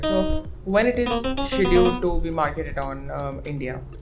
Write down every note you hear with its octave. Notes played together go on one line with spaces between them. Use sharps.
D#4
B3
A#3
C4
C#4
C4
B3
A#3
B3